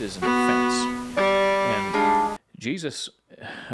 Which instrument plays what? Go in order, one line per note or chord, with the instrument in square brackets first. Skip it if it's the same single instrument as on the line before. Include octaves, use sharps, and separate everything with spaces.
[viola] B3 [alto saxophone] F#4
[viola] G3 [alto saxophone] D5
[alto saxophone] G#3 [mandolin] D4 D#4 F4